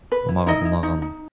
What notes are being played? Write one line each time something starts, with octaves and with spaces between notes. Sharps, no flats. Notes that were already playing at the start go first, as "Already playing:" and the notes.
B4
E4
D#4 E4 D#5
E4
D#4
D#4